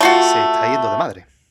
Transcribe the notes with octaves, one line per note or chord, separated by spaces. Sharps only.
A3 F4 F#4